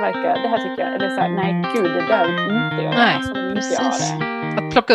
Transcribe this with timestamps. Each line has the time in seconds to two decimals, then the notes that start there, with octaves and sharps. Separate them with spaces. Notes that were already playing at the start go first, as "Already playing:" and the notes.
Already playing: A#4
0.14 C4
0.35 C4
0.57 C4
0.78 C4
1.00 C4
1.21 F3
1.43 F3
1.64 C4 G4
1.85 C4
2.00 G4
2.07 C4 A#4
2.24 F3 C5
2.38 D#5
2.49 D#3 F5
2.71 D#3
2.92 C4 C5
3.14 C4
3.35 C4
3.56 C4
3.78 C4
3.99 D#3
4.21 A#3 G4
4.43 D#3